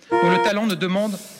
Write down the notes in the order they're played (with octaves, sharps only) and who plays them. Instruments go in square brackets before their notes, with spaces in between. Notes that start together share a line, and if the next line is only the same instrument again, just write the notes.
[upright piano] F4 [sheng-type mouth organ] A#4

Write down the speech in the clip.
dont le talent ne demande